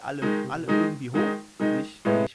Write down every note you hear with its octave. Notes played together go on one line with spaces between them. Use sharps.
D#3 G#3 D#4
D#3 G#3 D#4
D#3 G#3 D#4
D#3 G#3 D#4
A2 G#3 B3 E4